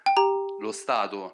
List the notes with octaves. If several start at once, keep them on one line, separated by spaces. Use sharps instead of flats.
G5
G4 A#5